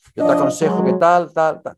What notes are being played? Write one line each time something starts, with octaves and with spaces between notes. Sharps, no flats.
F3 D4 D5 D#5
F#3 G#3